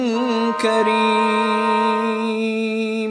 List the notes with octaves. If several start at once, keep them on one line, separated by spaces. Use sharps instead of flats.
D#4 A#4 C6